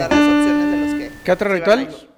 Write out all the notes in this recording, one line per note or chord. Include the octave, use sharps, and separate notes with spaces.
D4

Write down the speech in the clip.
darles opciones de los que... ¿Qué otro ritual?